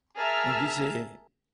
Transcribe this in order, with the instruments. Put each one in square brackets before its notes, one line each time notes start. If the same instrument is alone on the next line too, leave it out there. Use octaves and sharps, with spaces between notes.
[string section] G#4 A#4 E5 A5 E6 F6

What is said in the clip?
nos dice